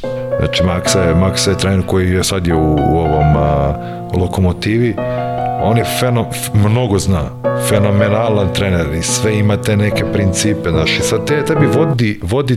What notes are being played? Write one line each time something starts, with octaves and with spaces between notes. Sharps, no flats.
B2 C5
C#5
C#5
B2 E5
B2
B2 F#5
F#5
F5
F#5
F5
A#2 F3 F5
A#2 F3
B2 D#5
F5
F#5
F5
B2 D#5
B2
B2 C#5
D5
D5
B2 C#5
B2
A2 E3 C#5
C#5
B4
A2 E3 A#4
B4
A4
A2 E3 G#4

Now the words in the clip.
Znači, Maksa je, Maksa je trener koji je sad je u, u ovom a, u lokomotivi. On je fenom, mnogo zna, fenomenalan trener i sve ima te neke principe, znaš, i sad te, tebi vodi, vodi